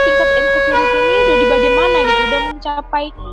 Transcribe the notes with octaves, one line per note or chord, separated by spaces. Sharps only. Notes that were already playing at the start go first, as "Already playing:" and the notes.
Already playing: C#5
B4
A#4